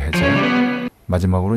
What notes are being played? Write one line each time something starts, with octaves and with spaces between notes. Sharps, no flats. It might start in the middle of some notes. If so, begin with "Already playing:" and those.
F3
C#4
C#3
G3
B3